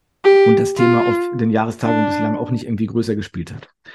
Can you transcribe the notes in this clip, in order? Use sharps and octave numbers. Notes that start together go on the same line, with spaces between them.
G4
F4
D4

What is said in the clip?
und das Thema auf den Jahrestagungen bislang auch nicht irgendwie größer gespielt hat.